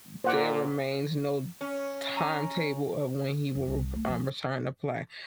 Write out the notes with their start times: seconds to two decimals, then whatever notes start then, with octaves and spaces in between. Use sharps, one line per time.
0.24 A#2 C5 F#5 D6
1.61 C#4
2.16 G#5 A#5 C#6
3.55 F2
3.68 C2
3.95 A3
4.09 F3